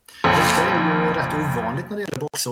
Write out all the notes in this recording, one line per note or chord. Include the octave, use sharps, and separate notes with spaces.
A#1 F2 A4